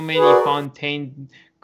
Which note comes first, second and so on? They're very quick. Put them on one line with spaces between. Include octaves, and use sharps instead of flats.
B4 G#4 F#4 D5 A#4